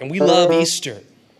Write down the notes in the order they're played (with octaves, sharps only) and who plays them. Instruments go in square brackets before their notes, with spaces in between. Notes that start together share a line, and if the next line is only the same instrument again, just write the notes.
[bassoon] D3
E3
F3
E3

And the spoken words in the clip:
And we love Easter.